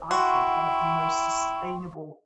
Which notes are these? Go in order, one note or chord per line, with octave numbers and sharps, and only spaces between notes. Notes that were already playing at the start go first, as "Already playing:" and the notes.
E4 F#4 G5 C6 C#6